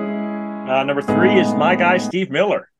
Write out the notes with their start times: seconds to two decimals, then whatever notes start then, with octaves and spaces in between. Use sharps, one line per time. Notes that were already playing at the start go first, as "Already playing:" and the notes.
Already playing: G#3 C#4 E4 G#4
1.08 A2 G#3 B3 D#4 G#4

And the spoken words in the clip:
Uh, number three is my guy, Steve Miller.